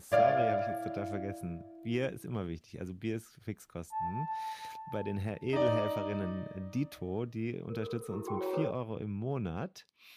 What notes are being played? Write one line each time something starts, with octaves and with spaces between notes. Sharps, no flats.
E4 D5 F5
A5
D#4 D5
A#4
A4 A#4
E4 G4
F#4 G#4 G5 B5
C#5 A5 A#5
C#4 A4 B4 C#5 D6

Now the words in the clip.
sorry, habe ich jetzt total vergessen. Bier ist immer wichtig. Also Bier ist Fixkosten. Bei den Herr Edelhelferinnen Dito, die unterstützen uns mit 4 Euro im Monat